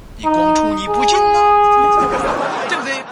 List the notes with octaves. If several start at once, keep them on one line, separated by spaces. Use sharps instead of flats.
D#4
G#4